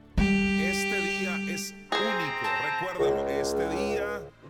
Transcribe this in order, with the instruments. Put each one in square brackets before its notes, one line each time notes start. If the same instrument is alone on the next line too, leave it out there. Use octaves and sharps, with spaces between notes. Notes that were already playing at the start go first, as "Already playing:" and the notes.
[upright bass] G3 [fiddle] G4
[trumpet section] C4 [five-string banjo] G#4 C5 [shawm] A#5
[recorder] A5
[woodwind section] C#2